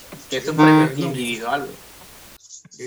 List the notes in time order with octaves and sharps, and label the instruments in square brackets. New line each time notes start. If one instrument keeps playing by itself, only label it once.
[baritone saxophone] D#3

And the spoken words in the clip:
que es un premio es individual, güey. Yo